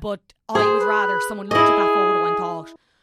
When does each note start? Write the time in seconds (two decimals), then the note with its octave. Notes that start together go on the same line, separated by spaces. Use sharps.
0.55 G#4 C5
0.80 B4
1.51 E4 G#4 D#5